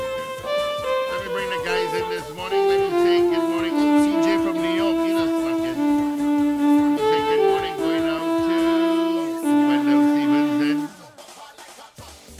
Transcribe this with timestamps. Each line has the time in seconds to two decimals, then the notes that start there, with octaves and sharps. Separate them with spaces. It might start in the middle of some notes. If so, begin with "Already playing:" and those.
Already playing: C5
0.46 D5
0.86 C5
1.28 B4
1.69 A4
2.50 G4
2.91 F4
3.31 E4
3.72 D4
4.14 E4
4.55 E4
5.76 D4
6.17 D4
6.58 D4
6.99 A4
7.39 G4
7.81 E4
8.21 E4
9.44 D4
9.84 D4
10.26 D4